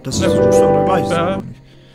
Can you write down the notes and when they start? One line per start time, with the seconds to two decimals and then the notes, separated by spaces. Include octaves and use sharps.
0.11 G1 G2 E3 G3 C#4
0.24 B4 D5
0.38 G4 B4
0.52 G4 B4